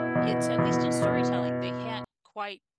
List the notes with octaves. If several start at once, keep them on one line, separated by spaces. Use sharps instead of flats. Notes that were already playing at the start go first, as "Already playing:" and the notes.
Already playing: B2 E4
B2
B2
B2